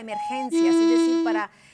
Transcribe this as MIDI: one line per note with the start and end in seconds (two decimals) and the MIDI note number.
0.11 0.46 80
0.51 1.37 64